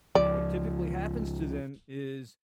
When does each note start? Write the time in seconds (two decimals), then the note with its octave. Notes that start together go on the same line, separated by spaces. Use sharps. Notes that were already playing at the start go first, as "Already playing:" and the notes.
0.15 C#2 F3 D5